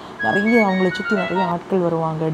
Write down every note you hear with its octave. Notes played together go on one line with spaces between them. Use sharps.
G#6
C#7
A#6
F#6
F6
E5
A#5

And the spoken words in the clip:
நிறைய அவங்கள சுற்றி நிறைய ஆட்கள் வருவாங்க.